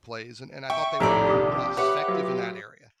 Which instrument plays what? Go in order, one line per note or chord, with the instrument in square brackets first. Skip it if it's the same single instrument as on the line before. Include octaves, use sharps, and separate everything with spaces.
[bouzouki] E5 [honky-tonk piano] G5 [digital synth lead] C#6
[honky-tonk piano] A#1 F2 A2 [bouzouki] D#3 A4 D5 [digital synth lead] G4 [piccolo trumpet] A#5
[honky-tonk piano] A#1 C3 D#6 [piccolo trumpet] D6
[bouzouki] B4 C#5 E5 [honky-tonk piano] F#5
[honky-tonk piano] F#3 F4